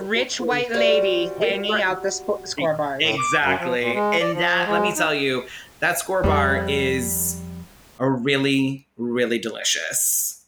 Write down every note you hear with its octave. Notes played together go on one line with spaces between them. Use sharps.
G3 C4 F4 F#4
A2
D6
F#2
F3
A#2
G#3
D5
F3
G#3
D#4
F2 G3